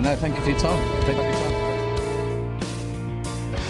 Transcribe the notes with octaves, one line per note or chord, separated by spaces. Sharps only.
F2 A#2 E4 G#4 A4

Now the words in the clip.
No, thank you for your time. Thank you for your time.